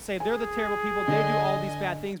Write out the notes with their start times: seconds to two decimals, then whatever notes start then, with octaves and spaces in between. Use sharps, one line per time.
0.20 G#4 G#5
1.08 D3 D4 D#5 G#5